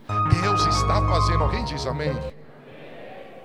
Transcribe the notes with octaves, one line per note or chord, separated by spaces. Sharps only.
G#2 D#6
D#3
G#2 D#6
A#1
A#1 C#6
G#2
A#1 C6
A#1
C6
C#2 A#5
C#2
C#2
D#3
D#3 C5